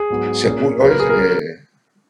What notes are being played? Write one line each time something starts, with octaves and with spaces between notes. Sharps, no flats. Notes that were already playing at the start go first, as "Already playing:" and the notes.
Already playing: G#4
G#2 F#3 B3
A#2 A#3 C#4
C#3 F#3 A#3 B4
A#4
G#4
A#4
F#3 C#4